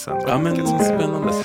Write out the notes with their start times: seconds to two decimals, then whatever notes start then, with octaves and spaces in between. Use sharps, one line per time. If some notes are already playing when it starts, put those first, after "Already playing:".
0.09 G4 C5 G5
0.37 D4 F4
0.51 C4
0.65 A#3 C5 G5
0.79 G#3
0.94 G3 G#4
1.22 G#3 D5 F5 C6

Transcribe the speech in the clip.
sen. Då, Ja men är spännande.